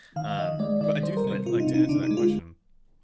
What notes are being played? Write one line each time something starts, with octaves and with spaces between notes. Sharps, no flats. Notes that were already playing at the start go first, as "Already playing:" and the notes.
D#3 F5
D#3 D#5
G#3 D5
D#3 D5
G3 C5
A#4
C3
C3 F4
D#4
C3
D#4
D3 D4
D#4
G#3
F4